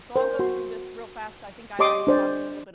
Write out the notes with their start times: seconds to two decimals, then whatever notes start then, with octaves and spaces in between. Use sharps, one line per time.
0.16 A#4 C5
0.39 F#4 C6
1.79 G4 C#5 D#5 C6 D6 D#6
2.07 D4 C5 D5